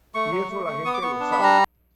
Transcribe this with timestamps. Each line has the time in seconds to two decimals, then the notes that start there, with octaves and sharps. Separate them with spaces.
0.14 A3 C#6
0.32 F#3
0.49 A3
0.67 A3
0.85 B3 D#6
0.94 D6
1.02 B3 C#6
1.20 D4
1.32 B5
1.39 G3 A#5